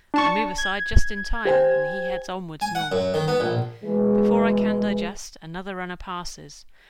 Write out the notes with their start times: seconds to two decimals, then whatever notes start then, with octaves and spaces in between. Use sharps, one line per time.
0.14 D4 A5 C#6
0.58 G#6
1.45 G4 C5 G#5
2.61 G#5
2.75 F#5
2.92 F#2
3.14 D#3
3.28 B3
3.40 A#1
3.83 B2 E3 G#3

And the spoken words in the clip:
I move aside just in time, and he heads onwards north. Before I can digest, another runner passes,